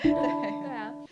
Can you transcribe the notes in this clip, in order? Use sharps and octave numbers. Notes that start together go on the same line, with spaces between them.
D4 E4